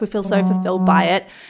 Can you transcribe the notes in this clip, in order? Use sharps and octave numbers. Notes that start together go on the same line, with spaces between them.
G3
F#3
F#3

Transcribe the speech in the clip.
We feel so fulfilled by it.